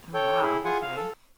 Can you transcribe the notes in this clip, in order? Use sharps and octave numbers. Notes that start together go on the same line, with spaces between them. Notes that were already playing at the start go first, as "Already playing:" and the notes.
A4 C#5 G5
E4 G#4
F4 G#4 F#5 G#5
F5
A4